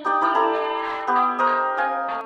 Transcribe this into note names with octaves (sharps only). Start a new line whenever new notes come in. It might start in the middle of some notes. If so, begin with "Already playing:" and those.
D#4 G4 D5 G5
E4 A#4 D5
E4 A4 A5 A#5
B3 G4
A#4 C5 D#5
F5 G#5